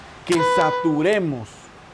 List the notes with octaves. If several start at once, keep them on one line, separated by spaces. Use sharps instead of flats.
B4